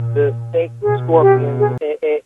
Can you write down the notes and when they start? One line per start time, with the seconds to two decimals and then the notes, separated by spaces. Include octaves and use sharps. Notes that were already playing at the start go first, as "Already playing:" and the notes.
Already playing: A#2
0.82 B2 G#4
1.21 G4
1.59 G#4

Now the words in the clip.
the snakes, scorpions, and,